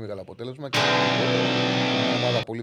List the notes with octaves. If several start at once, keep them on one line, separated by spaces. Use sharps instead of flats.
B1 D3 E3 C4 G#4